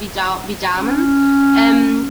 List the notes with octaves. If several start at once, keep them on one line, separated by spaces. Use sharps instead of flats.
C#4